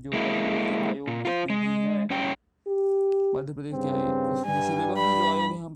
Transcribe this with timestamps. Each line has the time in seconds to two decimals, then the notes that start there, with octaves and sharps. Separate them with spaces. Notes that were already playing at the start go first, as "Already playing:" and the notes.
0.13 G#3 A#3 E4
1.07 A#2
1.25 F4 A#4 C5
1.50 G#3
2.10 G2 C#4 C#5 G5
2.68 G4
3.73 G2 C#3 C4
4.46 G2 G3 G#5
4.97 B5